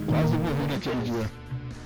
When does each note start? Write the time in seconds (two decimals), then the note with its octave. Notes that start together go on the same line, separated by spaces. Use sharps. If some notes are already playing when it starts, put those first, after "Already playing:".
Already playing: D#2 G#3 D#4
0.08 A#2 D#3
0.24 A#3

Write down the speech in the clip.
Quase morri naquele dia.